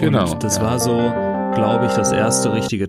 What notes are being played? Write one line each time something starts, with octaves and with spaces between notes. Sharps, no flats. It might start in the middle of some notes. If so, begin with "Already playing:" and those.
Already playing: C3 A#3
D4
D4
D4
F2
A#3
D4
G3
C4
C4
A#4
C4
C3
A#4
A#4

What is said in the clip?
genau. Das ja. war so, glaube ich, das erste richtige